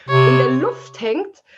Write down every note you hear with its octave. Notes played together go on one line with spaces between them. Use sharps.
C3 C#5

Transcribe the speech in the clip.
in der Luft hängt.